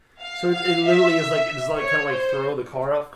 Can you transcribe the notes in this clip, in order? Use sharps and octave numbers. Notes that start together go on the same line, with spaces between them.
F5
F5
E5
C#5
C5